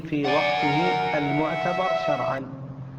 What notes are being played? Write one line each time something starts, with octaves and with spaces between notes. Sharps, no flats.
D5 F#5 G#5
A#4
E5